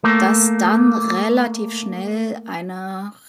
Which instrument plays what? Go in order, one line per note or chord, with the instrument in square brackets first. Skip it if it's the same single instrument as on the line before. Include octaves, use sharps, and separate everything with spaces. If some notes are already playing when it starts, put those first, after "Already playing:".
[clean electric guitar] A3 A#3